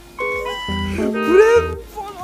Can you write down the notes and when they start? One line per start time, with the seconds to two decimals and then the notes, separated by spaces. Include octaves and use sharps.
0.19 G#4 B4 C6 C#6
0.45 B5
0.68 E2 G3
0.98 A3 F#4 G#4 D#5
1.14 D#4 G4 A#4
1.56 E2